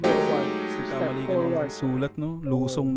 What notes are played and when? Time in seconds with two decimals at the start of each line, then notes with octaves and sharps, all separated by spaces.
0.04 F#3 G#3 A3 D#4 G4 G5